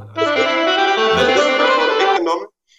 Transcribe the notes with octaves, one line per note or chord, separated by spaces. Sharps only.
E4
D4
C4
E4
E4
F#4
G4
G4
A3
A3
B3
C4
D4
C4
D4
B4
C5
B4
A4
G4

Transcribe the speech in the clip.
kann alles Mögliche sein. Mhm. Also das mal vorne weggenommen.